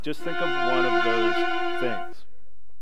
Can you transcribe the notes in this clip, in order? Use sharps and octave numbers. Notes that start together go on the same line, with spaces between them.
F4 F5 F#5